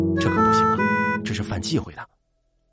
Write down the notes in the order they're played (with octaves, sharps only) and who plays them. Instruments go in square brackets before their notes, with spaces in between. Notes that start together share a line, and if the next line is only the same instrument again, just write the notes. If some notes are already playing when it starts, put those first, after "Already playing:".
Already playing: [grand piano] F#2 E3
[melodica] C#5
B4
[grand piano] A2 [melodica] A4
[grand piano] G#3 [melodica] B4